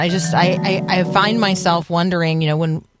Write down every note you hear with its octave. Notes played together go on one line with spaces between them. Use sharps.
D3 E3
F#3
F#3 G3 B3 D4
A3
D3
F#3 B3 D4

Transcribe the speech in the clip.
I just, I, I, I find myself wondering, you know, when